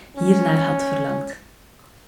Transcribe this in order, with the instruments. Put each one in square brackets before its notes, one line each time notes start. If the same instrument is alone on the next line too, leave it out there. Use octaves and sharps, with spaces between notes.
[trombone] C#4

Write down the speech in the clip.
hiernaar had verlangd.